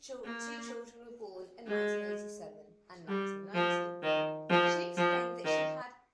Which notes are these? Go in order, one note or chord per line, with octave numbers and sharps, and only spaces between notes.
A#3
G#3
G3
F3
D#3
F3
F3
D#3